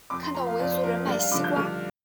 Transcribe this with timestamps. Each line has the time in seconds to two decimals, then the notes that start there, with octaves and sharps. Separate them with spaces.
0.10 F2 D6
0.23 C6
0.35 F3 A#5
0.47 F5
0.59 F2 D5
0.71 C5
0.84 F3 A#4
1.07 G2 D5
1.19 F5
1.31 F3 D6
1.34 D3
1.44 G6
1.55 G2 F6